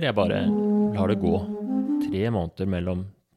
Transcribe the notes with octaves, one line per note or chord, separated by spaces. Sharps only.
G#3
B3
G#3
G3
G#3
G#3
C4
D4